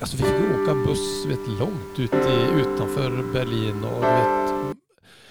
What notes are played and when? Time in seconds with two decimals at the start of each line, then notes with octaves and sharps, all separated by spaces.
0.22 G3 D4 G4 D5
2.12 D3 G3 C4
4.02 G3 D4 A4 C5 E5